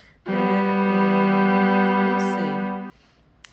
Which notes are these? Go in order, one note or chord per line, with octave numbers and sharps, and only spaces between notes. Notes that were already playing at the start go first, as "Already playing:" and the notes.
G3 B3